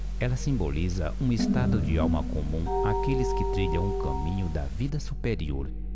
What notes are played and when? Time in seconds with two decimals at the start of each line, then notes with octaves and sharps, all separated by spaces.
1.39 G3 G#3 B3
1.56 D#2 A2 G3
1.72 D2 A2
1.89 D#2
2.00 B3
2.66 G4 F#5 A#5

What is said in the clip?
Ela simboliza um estado de alma comum àqueles que trilham o caminho da vida superior